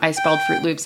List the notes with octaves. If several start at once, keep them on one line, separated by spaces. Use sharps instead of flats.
G5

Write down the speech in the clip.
I spelled Fruit Loops